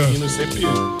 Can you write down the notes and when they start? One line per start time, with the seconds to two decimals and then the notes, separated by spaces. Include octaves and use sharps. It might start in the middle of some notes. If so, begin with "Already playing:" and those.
0.22 C2 A4
0.63 G2 F4 D6